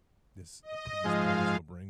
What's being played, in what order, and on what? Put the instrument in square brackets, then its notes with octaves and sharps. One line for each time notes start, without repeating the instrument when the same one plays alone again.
[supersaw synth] D#5
[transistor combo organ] G#2 F3 G#3 [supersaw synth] F5